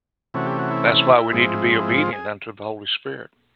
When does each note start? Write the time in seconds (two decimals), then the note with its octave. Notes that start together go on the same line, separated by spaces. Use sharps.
0.34 C3 E3 A3 C#4 F#4
0.46 G4
0.59 F#4
0.71 E4
1.32 G#2 F3 G#3 C4
1.80 E4
1.97 F4
2.13 G#4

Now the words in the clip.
That's why we need to be obedient unto the Holy Spirit.